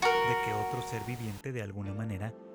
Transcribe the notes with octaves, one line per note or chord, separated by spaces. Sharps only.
F#4 A#4